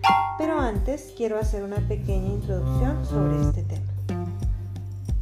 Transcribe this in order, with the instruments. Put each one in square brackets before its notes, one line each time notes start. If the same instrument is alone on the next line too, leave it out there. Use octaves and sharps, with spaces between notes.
[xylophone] G5 A5 A#5 C#6 F6 C7
[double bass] B1
C3
D3